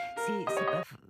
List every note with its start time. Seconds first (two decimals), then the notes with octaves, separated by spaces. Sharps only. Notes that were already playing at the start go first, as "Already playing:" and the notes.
Already playing: F5
0.17 A#4
0.47 G4 D#5
0.57 C#5
0.68 D#5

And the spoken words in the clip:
si, c'est pas,